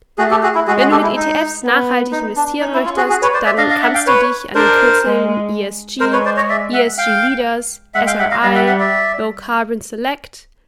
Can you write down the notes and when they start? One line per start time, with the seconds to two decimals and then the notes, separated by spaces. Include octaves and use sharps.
0.18 A3 F#4 G#4
0.31 G4 A4
0.43 F#4 G#4
0.55 E4
0.67 G#3 F#4 G#4
0.79 F#4 G#4
0.91 G4 A4
1.03 E4
1.16 D#4
1.64 B3
2.12 D#4
2.36 D4
2.61 C#4 D#4
2.74 E4
2.85 F4
2.97 F#4 G#4
3.10 F#4 G#4
3.22 B4 C#5
3.34 C5 D5
3.45 D5 E5
3.58 D4 D#5 F5
3.70 D#5 F5
3.82 E5 F#5
3.95 F5 G5
4.07 B4 C#5
4.55 D4 A#4 C5
5.03 G#3
6.00 G#3 A#4 C5
6.12 B4 C#5
6.25 C5 D5
6.36 C#5 D#5
6.49 D5 E5
6.73 E5 F#5
6.98 F5 G5
7.94 G#3 E5 F#5
8.07 F5 G5
8.20 E5 F#5
8.31 D#5 F5
8.43 G3 D#5 F5
8.55 E5 F#5
8.67 E5 F#5
8.79 D5 E5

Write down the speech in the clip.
Wenn du mit ETFs nachhaltig investieren möchtest, dann kannst du dich an den Kürzeln ESG, ESG Leaders, SRI, Low Carbon Select,